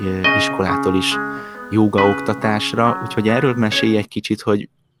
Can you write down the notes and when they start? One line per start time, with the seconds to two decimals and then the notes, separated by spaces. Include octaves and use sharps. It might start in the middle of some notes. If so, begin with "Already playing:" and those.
Already playing: B3
0.24 C#3 D#5
0.68 C#3
1.11 G#3
1.55 B3
1.98 C#3 B4
2.42 C#3
2.85 F#3
3.28 B3
3.71 C#3 C#5